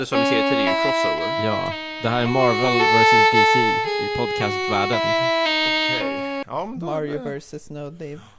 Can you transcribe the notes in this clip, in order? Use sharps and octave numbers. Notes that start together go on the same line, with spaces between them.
C#4
E4
E4
D#4
F#4
A4
A4
G#4
F#4
E4
D#4
C#4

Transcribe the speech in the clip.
är som i serietidningen, crossover? Ja, det här är Marvel vs DC i podcastvärlden. Okej, ja men då, Mario eh, vs Nördliv.